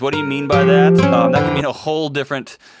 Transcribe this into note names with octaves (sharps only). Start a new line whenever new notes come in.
A#4
F3 G4
C4 C#4
F2 D3 E3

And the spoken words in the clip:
What do you mean by that? Um, that can mean a whole different,